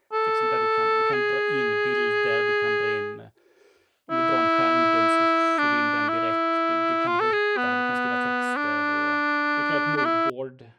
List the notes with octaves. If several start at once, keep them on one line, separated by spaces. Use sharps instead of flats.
A4
G#4
E4
D4
E4
F4
A4
G#4
B3
D4
D4
E4